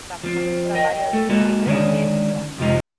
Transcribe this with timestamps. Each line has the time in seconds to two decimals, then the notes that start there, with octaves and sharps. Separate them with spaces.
0.24 F3 C4
0.75 A#4 D#5 G5
1.13 A3 A4
1.30 G#3 A#3 D#4 F#4 A4
1.66 D3 D#3 G#3 C#4 D4
2.58 F2 C3 F3 G#3 D#4